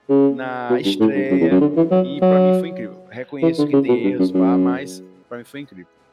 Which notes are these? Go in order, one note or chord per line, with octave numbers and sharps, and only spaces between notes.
C#3
B2
G2
A2
G2
F#2
E2
F#2
D3
E3
F#3
F#3
E3
D3
C#3
B2
G2
F#2
F#2